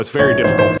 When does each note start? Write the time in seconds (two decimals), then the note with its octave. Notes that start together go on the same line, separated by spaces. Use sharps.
0.19 A#1 C#5
0.44 G#2 E3 C5
0.59 C5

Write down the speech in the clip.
it's very difficult to